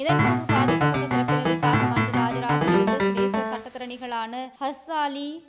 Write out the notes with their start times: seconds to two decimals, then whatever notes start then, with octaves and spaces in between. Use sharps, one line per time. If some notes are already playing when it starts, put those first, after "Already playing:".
0.09 D3
0.19 A2
0.25 B2
0.49 A2
0.56 B2
0.68 E3
0.81 D3
0.94 C3
1.11 B2
1.28 D3
1.45 E3
1.63 D3
1.73 A2
1.80 B2
1.96 A2
2.14 B2
2.31 C3
2.49 D3
2.61 E3
2.67 F3
2.74 G3
2.87 A3
3.00 G3
3.17 G3
3.34 A3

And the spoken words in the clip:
இதன்போது பாதிக்கப்பட்ட தரப்பினருக்காக மன்றில் ஆஜராகி இருந்த சிரேஷ்ட சட்டத்தரணிகளான ஹஸ்ஸாலி